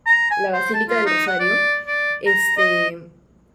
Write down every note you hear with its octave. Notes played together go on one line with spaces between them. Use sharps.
A#5
G#5
C5
A5
F4
D#4
F#5
D5
D5
A#5
D#5